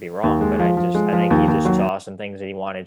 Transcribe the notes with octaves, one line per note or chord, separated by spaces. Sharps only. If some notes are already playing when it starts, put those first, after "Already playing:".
D#2
G#3
F3
F3
G#3
F3
D#2
D#2
F#3